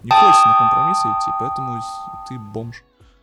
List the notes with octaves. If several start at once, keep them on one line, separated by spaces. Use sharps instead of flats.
G5 A5 D#6